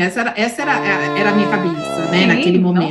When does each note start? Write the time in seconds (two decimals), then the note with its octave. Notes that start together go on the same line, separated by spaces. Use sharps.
0.61 D3 F4
1.76 C#2 E5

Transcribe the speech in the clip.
Essa era, essa era, era a minha cabeça, né, Sim, naquele momento.